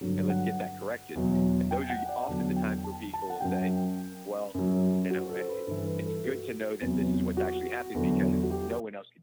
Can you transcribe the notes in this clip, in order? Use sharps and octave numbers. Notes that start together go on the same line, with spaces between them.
G2 D3 F#3
F#5
E2 B2 F#3
G5
F#5
D5
E2 D3 F#3 A5
G5
A5
A5
F#5
F#2 F#3 G5
F#2 F#3
F#4
A4
C5
B4
G2 E3 A4
B4
A4
F#4
E2 C3 F#3
F#4
E2 D3 F#3
F#4
G4